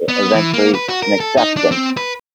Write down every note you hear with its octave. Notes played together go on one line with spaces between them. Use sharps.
B3
E3
A#3
B4
F#4
A#4
A4
D#4
D4
C4
B4